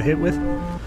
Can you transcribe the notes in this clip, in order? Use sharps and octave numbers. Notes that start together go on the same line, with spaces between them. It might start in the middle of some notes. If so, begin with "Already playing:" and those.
Already playing: D4
D3
D3
F3
F3